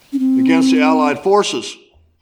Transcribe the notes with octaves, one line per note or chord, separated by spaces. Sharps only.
C#4
C4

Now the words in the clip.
against the Allied forces.